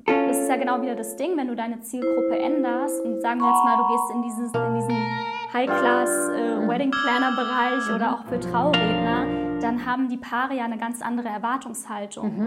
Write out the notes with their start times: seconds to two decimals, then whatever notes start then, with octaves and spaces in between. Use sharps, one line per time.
0.08 C#4 F4 A4
2.02 E4 C5
3.40 F#5 A#5 B5 C#6
4.54 B2 A#3 A5
4.90 A#4
5.67 G2 F4 G5
6.92 D6 E6 F6 G#6 G7
8.25 B1 G2 F3
8.74 D4 A#4 F5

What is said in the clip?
das ist ja genau wieder das Ding, wenn du deine Zielgruppe änderst und sagen wir jetzt mal, du gehst in, dieses, in diesen High-Class äh, Wedding Planner-Bereich oder auch für Trauredner, dann haben die Paare ja eine ganz andere Erwartungshaltung.